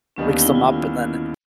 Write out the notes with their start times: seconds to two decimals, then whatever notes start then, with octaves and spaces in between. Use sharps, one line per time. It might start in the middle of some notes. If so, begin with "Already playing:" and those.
0.16 D#2 D3 G3 B3 C#4 D#4
0.42 E4
0.55 F4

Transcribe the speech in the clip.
wakes them up, and then